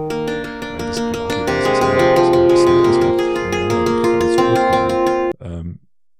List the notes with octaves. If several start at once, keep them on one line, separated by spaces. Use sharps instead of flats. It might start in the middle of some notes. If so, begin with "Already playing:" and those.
Already playing: D#3
A#3
D4
A#3
D4
A#3
A#3
A#3
D4
C3
G#3
C3
F3
F3
F3
G#3
C3
A#3
A#3
G#4
F4
G#4
A#3
A#3
F4
F4
C4
F4
C4
F4
F4